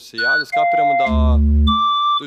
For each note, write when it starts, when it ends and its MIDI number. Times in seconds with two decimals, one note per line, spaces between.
0.18 0.40 90
0.53 1.05 77
1.08 1.66 38
1.67 2.17 86